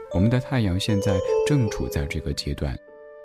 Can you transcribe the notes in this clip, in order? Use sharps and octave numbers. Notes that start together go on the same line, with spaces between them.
D5
B4
B4
C5
A4
A4
G#4